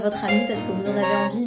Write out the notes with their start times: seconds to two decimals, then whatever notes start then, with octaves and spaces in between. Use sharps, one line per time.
0.12 C#3 G5
0.28 G#3 C5 C#5 F5
0.52 G2 A#2 D#4
0.85 C3 C#4 G#4
1.02 C#5 A#5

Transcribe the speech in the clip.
votre ami parce que vous en avez envie,